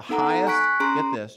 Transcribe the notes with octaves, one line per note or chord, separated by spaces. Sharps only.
B3 D#4 A4 F#5 A#5
G#5 C#6 F#6 B6 D7
C#4 G#4 A#5 C6 D7